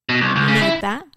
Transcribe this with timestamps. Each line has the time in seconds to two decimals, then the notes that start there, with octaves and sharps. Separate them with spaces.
0.09 B2
0.21 C2
0.36 C#2
0.48 C#3
0.61 E4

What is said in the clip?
neta,